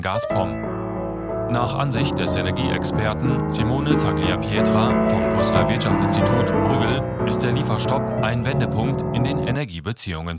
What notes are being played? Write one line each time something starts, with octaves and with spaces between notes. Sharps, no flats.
D5
D#5
A1 E5
A2 F#3 A3 E5
A1
A2 F#3 A3
F#1
F2 D3 F#3
F#1 D#5
F2 D3 F#3
D#2
D#3 G#3
D#2
D#3 G#3
A1
A2 F#3 A3
A1 E5
E5
A2 F#3 A3
D5
G#1 E5
G2 E3
G#1 D5
B4
A#4
G2 E3 A4
G#4
B1 C5
B2 F#3 A3
B1
B2 F#3 A3
D#5
E1 E5
D2 C#3 F#3
E1
D2 C#3 F#3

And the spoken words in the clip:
Gazprom. Nach Ansicht des Energieexperten Simone Tagliapietra vom Brüsseler Wirtschaftsinstitut Brügel ist der Lieferstopp ein Wendepunkt in den Energiebeziehungen